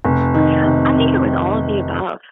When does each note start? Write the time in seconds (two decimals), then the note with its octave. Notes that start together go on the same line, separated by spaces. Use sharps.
0.05 F1
0.35 D#3
0.64 C3
0.94 C3
1.24 D#3
1.54 C3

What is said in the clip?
I think it was all of the above.